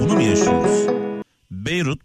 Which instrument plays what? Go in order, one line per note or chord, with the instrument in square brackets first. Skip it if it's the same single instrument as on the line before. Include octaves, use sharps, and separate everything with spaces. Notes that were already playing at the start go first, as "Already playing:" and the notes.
Already playing: [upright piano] G#3 [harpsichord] B3
[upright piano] E3
[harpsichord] F#3
[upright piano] G#3
[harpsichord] F#3
[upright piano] B3
[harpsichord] F#3 [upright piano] G#3
[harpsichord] B3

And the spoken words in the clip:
bunu mu yaşıyoruz? Beyrut